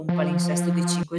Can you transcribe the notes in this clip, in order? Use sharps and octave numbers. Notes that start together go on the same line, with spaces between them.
F3